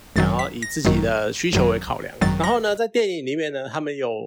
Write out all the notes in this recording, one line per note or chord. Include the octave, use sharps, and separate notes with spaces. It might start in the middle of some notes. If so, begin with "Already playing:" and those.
G#1 F#2 D#3 F#3 A6
B6
A#6
G#1 F#2 D#3 F#3
G#1 F#2 D#3 F#3
G#1 F#2 D#3 F#3 A6
A#6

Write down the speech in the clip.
想要以自己的需求为考量，然后呢，在电影里面呢，他们有